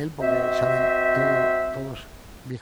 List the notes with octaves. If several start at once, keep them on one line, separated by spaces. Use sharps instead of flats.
C4 F#4 C5 D#5 E5